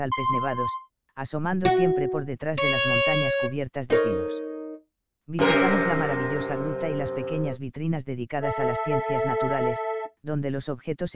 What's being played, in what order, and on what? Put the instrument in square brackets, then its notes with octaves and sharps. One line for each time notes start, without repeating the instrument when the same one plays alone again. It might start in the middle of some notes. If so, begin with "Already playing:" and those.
[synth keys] C6
[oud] F#4
[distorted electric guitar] C#5
[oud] D#4 A#4 C#5
[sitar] F#2 C3 A#4
[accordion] A4 E5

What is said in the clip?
Alpes nevados, asomando siempre por detrás de las montañas cubiertas de pinos. Visitamos la maravillosa gruta y las pequeñas vitrinas dedicadas a las ciencias naturales, donde los objetos